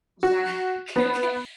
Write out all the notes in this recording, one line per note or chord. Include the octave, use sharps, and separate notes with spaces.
F#4
B3